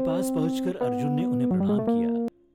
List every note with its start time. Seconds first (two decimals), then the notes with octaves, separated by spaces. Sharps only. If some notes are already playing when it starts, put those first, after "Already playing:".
Already playing: C4
0.81 B3
1.51 F#3
1.60 G3
1.69 G#3
1.78 A3
1.87 A#3